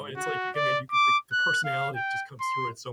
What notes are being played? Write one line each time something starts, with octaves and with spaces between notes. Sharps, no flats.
F#4
D5
D6
F#6
F5
G5
C6